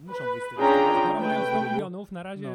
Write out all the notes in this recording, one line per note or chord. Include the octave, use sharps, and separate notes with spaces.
B4
C#4 D4 F4 G#4 G5 A#5
A3 B4 G5